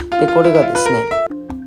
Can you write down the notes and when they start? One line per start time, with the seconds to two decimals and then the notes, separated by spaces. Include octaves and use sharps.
0.12 F4
0.28 F4
0.44 E4
0.55 E4
0.62 F4
0.75 B4
0.86 A#4
1.11 E5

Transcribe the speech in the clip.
で、これがですね、